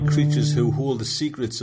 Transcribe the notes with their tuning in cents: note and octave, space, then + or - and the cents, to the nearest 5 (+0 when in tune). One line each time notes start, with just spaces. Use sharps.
D3 +15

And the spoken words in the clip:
creatures who hold the secrets